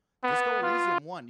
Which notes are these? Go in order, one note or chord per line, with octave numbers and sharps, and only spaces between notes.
B3
F4